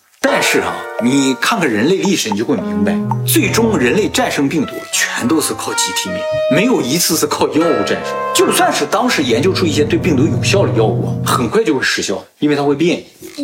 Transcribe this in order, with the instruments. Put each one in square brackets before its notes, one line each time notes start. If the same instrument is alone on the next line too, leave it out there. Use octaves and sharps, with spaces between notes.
[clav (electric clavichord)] F4 A4 E5 [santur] A#4 D5 F#5
[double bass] G#3
B2
E2
E2
[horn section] E5
F#3
C4
A#4
D#5
[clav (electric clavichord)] C#2 A#4 [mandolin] A4 C#5 E6
[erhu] C5
[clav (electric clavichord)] D3 F#3
[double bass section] F1 F2 G#2 B2 A#3